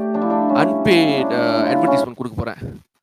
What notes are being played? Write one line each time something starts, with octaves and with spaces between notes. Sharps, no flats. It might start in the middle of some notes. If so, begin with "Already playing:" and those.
Already playing: A3 G4 D5
F3 D4
E4
D4
G3 C#4
A#3
C#4
A2 D4
G3 E4
F4
E4
C#4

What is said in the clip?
அன்பெய்ட் அ அட்வர்டைஸ்மென்ட் குடுக்க போறேன்.